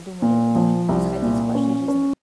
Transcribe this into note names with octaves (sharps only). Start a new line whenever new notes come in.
A#2
F3
C2
A#2
C#4
C#4